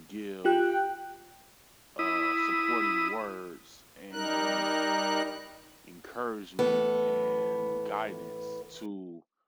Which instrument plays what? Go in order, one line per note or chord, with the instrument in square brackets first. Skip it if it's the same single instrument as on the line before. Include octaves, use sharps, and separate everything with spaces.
[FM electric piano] F4 G4 F#6 [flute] G5
[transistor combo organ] E4 D#6
[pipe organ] G3 D#4 A#4 F#6
[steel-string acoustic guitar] A2 E3 B3 A4